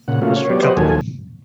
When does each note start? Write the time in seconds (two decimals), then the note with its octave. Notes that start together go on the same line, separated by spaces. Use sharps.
0.08 A#2 C#3 F#5
0.22 A3 A#3 C#4 F4 F#4
0.37 C#5
0.50 F#3 B3 G4 D5
0.62 G4 B4 C5 D#5 F#5
0.77 D#2 F#3 A#3 A4 G#5